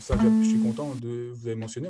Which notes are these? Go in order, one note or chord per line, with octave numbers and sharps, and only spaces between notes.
G#3
A3